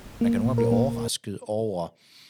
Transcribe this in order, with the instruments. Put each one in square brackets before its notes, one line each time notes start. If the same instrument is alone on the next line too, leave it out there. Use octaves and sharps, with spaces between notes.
[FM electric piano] A#3
A#2
A#4
A#3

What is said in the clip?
man kan nogle gange blive overrasket over,